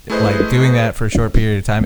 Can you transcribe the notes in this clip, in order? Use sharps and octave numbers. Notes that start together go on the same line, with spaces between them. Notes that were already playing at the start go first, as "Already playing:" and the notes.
A3 E4 G#4 B4 C5 D#5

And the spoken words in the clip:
like doing that for a short period of time.